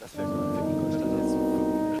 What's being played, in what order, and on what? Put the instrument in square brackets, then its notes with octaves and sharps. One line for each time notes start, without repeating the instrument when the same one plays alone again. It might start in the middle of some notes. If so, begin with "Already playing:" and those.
[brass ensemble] G1 F2 C3 D#3 D4
D#4
C2 B2 G3